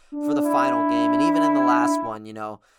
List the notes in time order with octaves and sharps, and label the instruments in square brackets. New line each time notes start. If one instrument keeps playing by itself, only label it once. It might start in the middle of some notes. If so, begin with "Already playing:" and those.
[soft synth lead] D4
[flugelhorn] E4